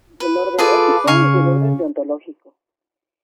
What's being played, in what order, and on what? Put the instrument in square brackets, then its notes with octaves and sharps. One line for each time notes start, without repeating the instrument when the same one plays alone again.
[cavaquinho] B4
[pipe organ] F4 A4 [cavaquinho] G#4 B4 D5
[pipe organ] C#3 [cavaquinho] F5 G#5 C#6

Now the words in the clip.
del orden ético y del orden deontológico.